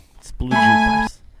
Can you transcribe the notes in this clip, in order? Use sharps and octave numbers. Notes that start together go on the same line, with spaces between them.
A3 G#5 B5